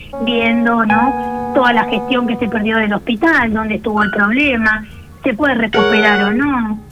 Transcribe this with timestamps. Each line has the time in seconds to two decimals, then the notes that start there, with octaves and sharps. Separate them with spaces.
0.13 A#3 C#4
0.90 B3 G#5
3.97 F6 F#6
5.74 G#3 G#4 A#4 C#5 F#5 C#6